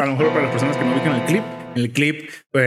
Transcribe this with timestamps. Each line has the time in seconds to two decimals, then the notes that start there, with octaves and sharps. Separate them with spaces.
0.18 B2 E3 F3 A3 B3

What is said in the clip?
a lo mejor para las personas que no ubican el clip, en el clip pues,